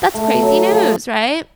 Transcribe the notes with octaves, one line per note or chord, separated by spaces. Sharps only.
A3
F#3
F3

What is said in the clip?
That's crazy news, right?